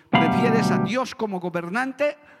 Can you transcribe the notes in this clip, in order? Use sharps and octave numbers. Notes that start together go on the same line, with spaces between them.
D2 B2 F#3 G3 F5 B5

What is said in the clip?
¿Prefieres a Dios como gobernante